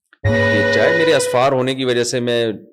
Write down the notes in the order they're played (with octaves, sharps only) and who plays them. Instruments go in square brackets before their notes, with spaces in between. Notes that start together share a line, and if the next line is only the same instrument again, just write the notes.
[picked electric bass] G#2 A#3 [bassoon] C#3 [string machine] B4 [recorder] A#6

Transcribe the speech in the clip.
کہ چاہے میرے اسفار ہونے کی وجہ سے میں